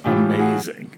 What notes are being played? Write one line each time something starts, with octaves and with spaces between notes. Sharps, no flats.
A2 E3 F4 G4
F#4 G#4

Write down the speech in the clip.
amazing.